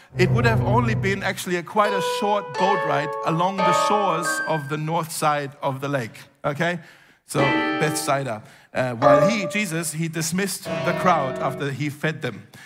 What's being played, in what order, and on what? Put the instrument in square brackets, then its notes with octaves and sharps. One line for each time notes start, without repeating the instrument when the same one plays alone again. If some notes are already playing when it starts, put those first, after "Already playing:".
[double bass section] B1 G2 C3 A#3 B3
[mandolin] B4
A4 C#5
D#4 A4 C#5 D5
G6
[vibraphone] D#4 [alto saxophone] G4 [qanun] A4 D5 E5
[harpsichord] C#4 C#5 D5
[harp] F#1 [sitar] D#3 E3 F#3 [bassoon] E4